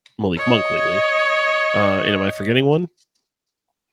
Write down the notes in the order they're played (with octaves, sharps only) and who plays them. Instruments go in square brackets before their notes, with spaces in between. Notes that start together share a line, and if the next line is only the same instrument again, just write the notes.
[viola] C#5 D#5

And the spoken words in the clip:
Malik Monk lately. Uh, and am I forgetting one?